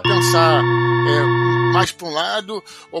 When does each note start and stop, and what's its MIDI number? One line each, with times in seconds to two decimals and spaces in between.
0.05 1.84 47
0.05 1.84 65
0.05 1.84 82
0.05 1.84 85
0.05 1.84 93